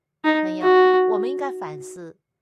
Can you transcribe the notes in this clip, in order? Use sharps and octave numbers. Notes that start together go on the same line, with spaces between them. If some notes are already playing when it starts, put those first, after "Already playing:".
D#4
F#4